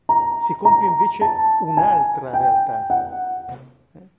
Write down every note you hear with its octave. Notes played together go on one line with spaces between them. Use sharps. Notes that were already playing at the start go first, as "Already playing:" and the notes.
A#5
A#5
A5
G#5
G5
F#5